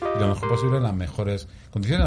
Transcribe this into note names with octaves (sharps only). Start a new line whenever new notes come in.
F4 G4 D#5
G4 A#4 C6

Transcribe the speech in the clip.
y lo mejor posible en las mejores condiciones.